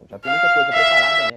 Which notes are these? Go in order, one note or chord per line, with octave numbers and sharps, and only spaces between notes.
F5
E5